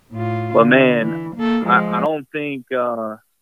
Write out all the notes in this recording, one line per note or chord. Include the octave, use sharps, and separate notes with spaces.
A2 F4
D3
E3
A#3 A4
F3 G#3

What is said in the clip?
but man, I, I don't think uh,